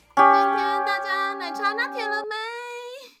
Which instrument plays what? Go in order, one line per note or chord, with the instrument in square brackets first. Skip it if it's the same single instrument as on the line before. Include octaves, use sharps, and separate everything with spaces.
[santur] C#4 G4